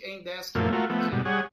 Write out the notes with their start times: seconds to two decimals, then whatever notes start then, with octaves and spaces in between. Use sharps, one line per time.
0.55 F#2 A#2 F3 A3 A#3
0.73 A3 F4 F#4 A#4
0.90 F3 A3 B3
1.12 G#2 B2 G3
1.25 G3 G#4 C#5 F#5